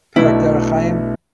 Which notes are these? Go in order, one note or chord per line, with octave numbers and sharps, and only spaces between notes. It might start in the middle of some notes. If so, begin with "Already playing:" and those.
B1 B2 A3 D4 E4